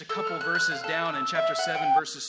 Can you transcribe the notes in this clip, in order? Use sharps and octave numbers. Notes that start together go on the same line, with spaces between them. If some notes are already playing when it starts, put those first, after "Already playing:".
A4
F6
F#6
F#6
F5
A4
E6
E5
F#5
G5